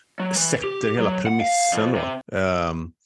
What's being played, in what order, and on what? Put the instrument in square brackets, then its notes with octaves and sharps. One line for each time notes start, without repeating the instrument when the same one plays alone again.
[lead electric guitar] F#3
E3
G4
F#3
F#5
F5
F2
C3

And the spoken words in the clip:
sätter hela premissen. Då. Eh,